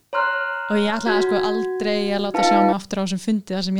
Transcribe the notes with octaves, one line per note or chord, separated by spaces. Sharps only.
C#5 A#5 C6 F6 F#6
F#4 G#6
D#4 F4 B4 F5 A5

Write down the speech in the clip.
Og ég ætlaði sko aldrei að láta sjá mig aftur á þessum fundi þar sem